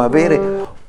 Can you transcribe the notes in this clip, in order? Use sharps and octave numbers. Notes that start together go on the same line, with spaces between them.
G3